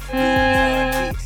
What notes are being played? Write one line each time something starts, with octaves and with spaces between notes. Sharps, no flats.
C4 G#5